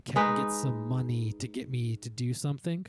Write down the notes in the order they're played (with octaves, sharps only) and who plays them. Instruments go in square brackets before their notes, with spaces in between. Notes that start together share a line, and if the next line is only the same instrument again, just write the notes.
[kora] G#3 D#4 B4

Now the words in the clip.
ke- get some money to get me to do something.